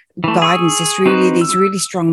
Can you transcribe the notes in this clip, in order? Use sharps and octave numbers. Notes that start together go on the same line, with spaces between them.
E3 A3
G#4 C#6 E6
C4 D#4 F#4 B4
E6